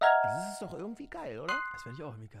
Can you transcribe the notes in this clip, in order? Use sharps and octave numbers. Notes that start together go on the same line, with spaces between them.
D#5 E5 F#5 A#5 F6 G#6
C6 D#6 F#6 C7